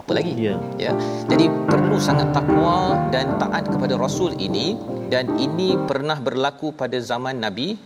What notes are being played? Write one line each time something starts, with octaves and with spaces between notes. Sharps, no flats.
A1 A2 F3 A3
C3 G3 A#3
A#2 A3 D4 G4
C3 D#3 A3 D#4 A#4
G1 G2 D3 F3
F1 D#2 D3
F1 D#2 D#3 G3
D#2 D#3 A#3 F4
G1 G2 D3 A3 D4
A1 G2 D3 G3 D4
F1 D#2 D#3
A2 G3 D4 F4 A4
A#2 G3 C4
A2 A3 D#4 G4
D#3 G3 C4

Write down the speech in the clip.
apa lagi yeah. ya jadi perlu sangat takwa dan taat kepada rasul ini dan ini pernah berlaku pada zaman Nabi